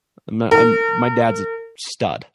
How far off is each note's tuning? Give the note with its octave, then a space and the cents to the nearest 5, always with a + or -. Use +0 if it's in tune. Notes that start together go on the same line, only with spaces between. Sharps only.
A#4 -40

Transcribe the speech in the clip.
I'm, I'm my dad's a stud.